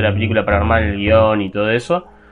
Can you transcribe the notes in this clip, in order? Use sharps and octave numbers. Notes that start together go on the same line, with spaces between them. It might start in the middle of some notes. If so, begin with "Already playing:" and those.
Already playing: G2
E2
F2
F#2